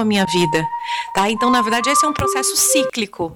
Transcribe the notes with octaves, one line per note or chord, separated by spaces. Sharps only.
A#5
C6
D6
G4
C5